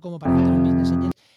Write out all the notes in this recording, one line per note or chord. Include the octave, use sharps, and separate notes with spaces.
F2 C3 F3